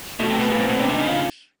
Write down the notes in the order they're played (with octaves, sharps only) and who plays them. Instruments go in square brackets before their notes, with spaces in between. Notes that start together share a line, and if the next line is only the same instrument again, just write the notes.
[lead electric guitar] B2 [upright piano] A3
[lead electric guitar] C3
[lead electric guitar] B2 [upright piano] B3
[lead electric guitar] A#2 [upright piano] A#3
[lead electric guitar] A#2 [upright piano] C4
[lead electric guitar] B2 [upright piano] B3
[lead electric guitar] C3 [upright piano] D4
[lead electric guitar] C3
[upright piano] D#4
[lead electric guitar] C#3
[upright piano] F4